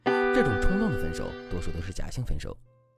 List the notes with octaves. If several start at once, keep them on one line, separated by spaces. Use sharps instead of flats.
B3 G4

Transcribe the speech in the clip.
这种冲动的分手，多数都是假性分手。